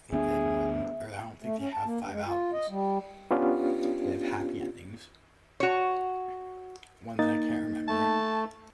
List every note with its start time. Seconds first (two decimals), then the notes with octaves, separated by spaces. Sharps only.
0.12 D2 B3 D4 G#4 E5
1.43 A3
1.59 C#4
1.73 A5
1.86 A#3
2.00 G2
2.12 G#3
2.27 F4
2.53 D#5
2.70 G3
3.31 B3 C#4 D4 F4 G4
5.60 F#4 C#5
7.19 A#3 D#4 A6
7.88 A3 A5